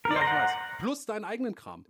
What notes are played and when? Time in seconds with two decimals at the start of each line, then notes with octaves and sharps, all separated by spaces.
0.05 A#4
0.11 D5
0.16 C5
0.22 A#5
0.27 F#5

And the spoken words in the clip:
Ja, ich weiß. Plus deinen eigenen Kram.